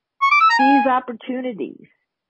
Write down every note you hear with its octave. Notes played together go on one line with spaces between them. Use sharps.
C#6
D6
E6
A#5
G#5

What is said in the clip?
seize opportunities,